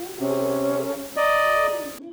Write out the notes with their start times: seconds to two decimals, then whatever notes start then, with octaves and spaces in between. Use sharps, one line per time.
0.19 C3 C#4
1.16 D5 D#5 A#5